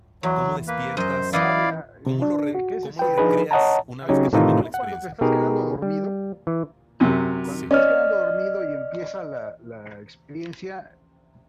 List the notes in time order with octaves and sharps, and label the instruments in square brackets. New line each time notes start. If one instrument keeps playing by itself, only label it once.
[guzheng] E2 [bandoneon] F#3
[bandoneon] A#3 B4
[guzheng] F#2 D#5 [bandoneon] C5
[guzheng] E3 B3 D#5 [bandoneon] E4 D5 F5
[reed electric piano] C3
D4
F#4
B4 G5
F3 D4 D#4 G#4 B4
C#5 D#5 F#5 A5 A#5
[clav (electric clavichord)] C#3 F#3 C#4 D#4 G4
A2 C3 D#3 E3 D#4 F4
F#5
B2 D#4 G4 G#4 A#4
G3
E3
[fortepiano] F#2 C3
[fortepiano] C#4 [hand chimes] D5 D#5 F6